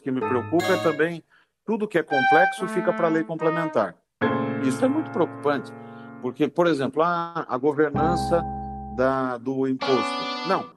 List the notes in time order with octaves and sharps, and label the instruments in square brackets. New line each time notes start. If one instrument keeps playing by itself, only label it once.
[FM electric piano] G#2 D#6 [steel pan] A4
[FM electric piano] A2 C7 [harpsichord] D#4 F#4 [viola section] C#5
[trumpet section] G5
A3
D#4
[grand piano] A#2 C#3 A3 A4 C5 G#6
[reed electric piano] C2 G#3 G5
[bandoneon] B3 [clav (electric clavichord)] C#4 [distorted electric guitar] D4 [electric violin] D6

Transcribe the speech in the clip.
que me preocupa é também tudo que é complexo fica para a lei complementar. Isso é muito preocupante, porque, por exemplo, a, a governança da, do imposto. Não,